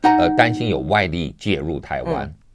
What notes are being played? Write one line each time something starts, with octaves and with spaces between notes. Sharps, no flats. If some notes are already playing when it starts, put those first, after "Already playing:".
D#4 F#5 A#5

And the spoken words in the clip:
呃，担心有外力介入台湾，嗯、